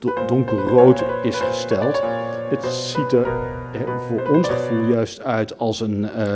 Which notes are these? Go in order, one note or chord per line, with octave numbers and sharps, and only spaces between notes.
B4
A#2 C5
C5
B4
C5
A#2 C#5
C5
B4
B4
A#2 C5
C#5
D5
C#5
A#2
B2 C5
B4
B2 A#4
B2 B4
C5
B4
C5
D5
B2 C#5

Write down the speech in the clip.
donkerrood is gesteld. Het ziet er voor ons gevoel juist uit als een...